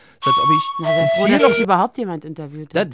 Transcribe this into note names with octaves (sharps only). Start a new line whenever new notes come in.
C#6
E5
A#4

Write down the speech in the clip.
So als ob ich. Na, sei froh, Ziel dass noch, dich überhaupt jemand interviewt hat.